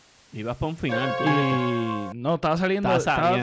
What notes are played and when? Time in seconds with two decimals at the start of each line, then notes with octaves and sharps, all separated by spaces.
0.90 F4 C5 C#5
1.27 G#5 C6 C#6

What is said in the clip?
Ibas para un final, tú. Y no, estaba saliendo, Estaba saliendo.